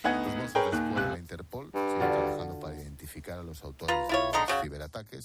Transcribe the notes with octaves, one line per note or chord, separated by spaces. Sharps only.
D2 B3 D#4 F#5 G#6
C#4 G#4 A#4 B4 C#5 G5
D#2 A#2 D#3 F#6
C#2 C3 F#6
G2
D3 F4 F#4
F4 B4 A#5
E4 F4 C#5
D3 G#3 D#4 A#5
C#3 F#4